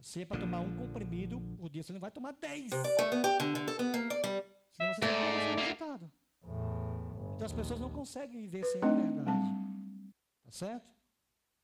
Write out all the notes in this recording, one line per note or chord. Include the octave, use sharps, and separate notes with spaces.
A#1 D3 F3
C3
D5
A3
B3
G4
D3
D3
A4
B3
A#3
D5
G3
E5
G#2 A3 D5
D2 A#3
E2 A2
G1
A#1 D#2
B4
A3 C4 D4 D#4 D#5 G5
F#3 G3 C4 A5